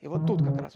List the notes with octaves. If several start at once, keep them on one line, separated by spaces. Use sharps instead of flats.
D#3
E3
C#3